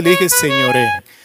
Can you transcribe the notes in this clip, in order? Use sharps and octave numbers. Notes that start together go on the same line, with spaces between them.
C#5
B4
C#5
G#5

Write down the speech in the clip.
y le dije, señoreen,